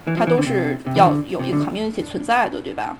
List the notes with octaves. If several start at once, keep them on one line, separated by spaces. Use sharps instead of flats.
E3
F3
E3
D3
C3
C3
E3
D3
C3
D3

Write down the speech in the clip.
它都是要有一个 community 存在的，对吧？